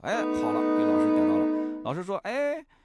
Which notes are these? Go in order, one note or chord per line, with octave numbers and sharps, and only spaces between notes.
A3 B3 D#4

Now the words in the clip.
哎，好了，给老师逮到了。老师说，哎。